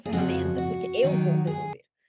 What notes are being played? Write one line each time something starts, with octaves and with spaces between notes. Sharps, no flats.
G#4
F2 C#3 F3 F#4
F#4
D#2 D#3 F#3
G#4